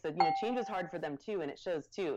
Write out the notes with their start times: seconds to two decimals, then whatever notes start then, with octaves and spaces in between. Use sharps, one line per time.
0.20 G5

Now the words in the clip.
So, you know, change was hard for them too, and it shows too.